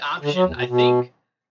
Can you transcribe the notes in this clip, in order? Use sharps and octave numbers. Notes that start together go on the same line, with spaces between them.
D3
F#3
E2
B2
B2